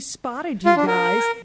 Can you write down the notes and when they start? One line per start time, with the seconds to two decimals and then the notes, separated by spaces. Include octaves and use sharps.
0.66 F4
0.77 D4
0.87 A#4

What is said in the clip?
spotted you guys